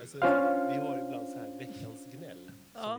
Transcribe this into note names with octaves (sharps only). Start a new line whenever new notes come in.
C#4 D4 F4 C5 F5